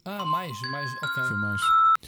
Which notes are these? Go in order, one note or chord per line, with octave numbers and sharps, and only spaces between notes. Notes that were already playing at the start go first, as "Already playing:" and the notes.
C6
G#6
F6
E6